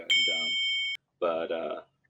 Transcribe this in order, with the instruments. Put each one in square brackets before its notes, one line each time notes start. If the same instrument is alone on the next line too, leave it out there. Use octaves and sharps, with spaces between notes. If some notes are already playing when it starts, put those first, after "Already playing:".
[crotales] C#7 G7